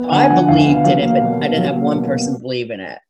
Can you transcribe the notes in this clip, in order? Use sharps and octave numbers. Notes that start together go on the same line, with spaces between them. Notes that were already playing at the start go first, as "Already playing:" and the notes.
Already playing: B3
D3 F#5
G#5
F3 F#5
D2 F5
B3
F#3 F5
A#3
B2
B2
F#3
A#3
B2
B2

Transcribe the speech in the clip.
I believed in it, but I didn't have one person believe in it.